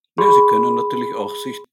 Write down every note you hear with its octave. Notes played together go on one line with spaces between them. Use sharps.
G#4 B5 C6